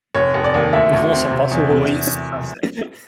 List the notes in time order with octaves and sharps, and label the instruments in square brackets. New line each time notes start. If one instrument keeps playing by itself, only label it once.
[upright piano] F1 C#5
F1
D5
D#2
D2 E5
D2
C4
C3
E2
C3